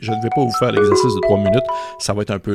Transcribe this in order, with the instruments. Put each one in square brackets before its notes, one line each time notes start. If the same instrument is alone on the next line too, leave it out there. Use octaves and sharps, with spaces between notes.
[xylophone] F#5
F#5
E6
[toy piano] G#4 [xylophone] F#6
[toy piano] F#4
[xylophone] B5
E5
E5
B5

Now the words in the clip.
Je ne vais pas vous faire l'exercice de trois minutes, ça va être un peu